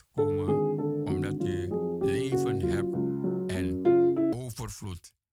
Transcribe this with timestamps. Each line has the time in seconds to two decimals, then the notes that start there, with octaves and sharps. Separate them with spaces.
0.17 D3 A4
0.48 G#1 G#4
0.78 D3 A4
1.09 G#1 F#4
1.40 F#3 F4
1.71 F2 G#4
2.01 C#3 G4
2.32 F#1 F#4
2.63 F#3 F4
2.93 C#2
3.24 F#3
3.55 F#2
3.85 C#3 F4
4.16 E4